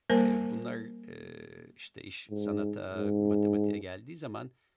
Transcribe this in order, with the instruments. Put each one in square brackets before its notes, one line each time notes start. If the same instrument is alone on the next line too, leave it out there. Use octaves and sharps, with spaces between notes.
[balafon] G3 A#3 A#4 C5 G#5
[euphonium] G#2
G#2